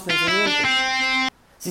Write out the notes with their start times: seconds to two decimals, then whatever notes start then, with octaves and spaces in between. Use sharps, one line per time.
0.10 F4
0.28 E4
0.47 D4
0.65 C4